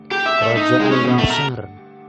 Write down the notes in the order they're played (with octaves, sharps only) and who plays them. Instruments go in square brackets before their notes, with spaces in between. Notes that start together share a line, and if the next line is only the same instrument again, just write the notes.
[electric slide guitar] G4
E5
A3
D#4
G#3
C#4
B2
A3
A#4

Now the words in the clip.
kerajaan yang besar